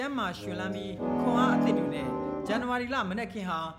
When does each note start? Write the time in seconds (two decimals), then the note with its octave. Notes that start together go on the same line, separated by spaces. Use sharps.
0.33 G#2
0.97 E3 F#3 G#3 B3 D4
1.92 D#2 C4 D4
2.43 B2 G3 C4 C#4 F#4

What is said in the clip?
ကျမ်းမာရှင်လန်းပြီးခွန်အားအသစ်တွေနဲ့ဇန်နဝါရီလမနေ့ခင်ဟာ